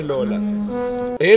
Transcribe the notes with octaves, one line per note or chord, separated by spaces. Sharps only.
G#3
B3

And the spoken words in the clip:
لولا. اي